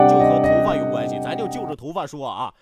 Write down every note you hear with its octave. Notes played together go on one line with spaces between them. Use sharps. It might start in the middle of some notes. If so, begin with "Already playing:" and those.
Already playing: C3 G3 D4 D5 F#5 G5
D#5
D#5